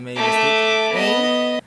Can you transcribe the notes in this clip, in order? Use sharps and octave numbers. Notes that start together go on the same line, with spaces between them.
A3 D6
B3 D#5